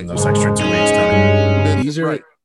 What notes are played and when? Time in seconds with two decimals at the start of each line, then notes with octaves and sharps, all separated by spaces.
0.15 D#2 G#2 C#3 G#3
0.60 G#3 C#4 D#4
1.12 G2 G3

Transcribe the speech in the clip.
in those extra two weeks, Tony. And then These are right.